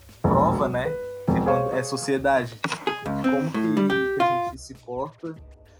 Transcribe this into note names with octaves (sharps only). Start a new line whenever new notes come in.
E1 A#1
F#3
B4
E1 F2
G#4 C5 C#5 F5 C#6
G#4
C#2
C4
A2
G3
G4
F4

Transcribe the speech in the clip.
prova, né? É quando é sociedade como que, que a gente se porta,